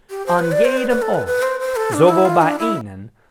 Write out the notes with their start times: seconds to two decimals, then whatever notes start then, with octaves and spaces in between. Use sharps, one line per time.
0.10 G4
0.26 C5
0.39 B4
0.52 D5
0.65 C5
0.77 B4
0.90 B4
1.02 A4
1.14 B4
1.27 B4
1.42 C5
1.60 C5
1.76 A4
1.93 D4
2.09 E4
2.25 F4
2.42 D4
2.59 E4